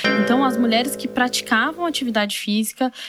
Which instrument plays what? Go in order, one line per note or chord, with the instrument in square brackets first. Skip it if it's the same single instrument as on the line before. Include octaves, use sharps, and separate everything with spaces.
[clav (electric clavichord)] A1 C4 G5 [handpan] G#3 C#4